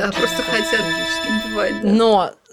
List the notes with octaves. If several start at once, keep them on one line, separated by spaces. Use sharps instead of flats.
E4 A6